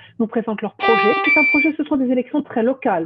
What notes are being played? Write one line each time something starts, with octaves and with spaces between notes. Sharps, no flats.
G4
D7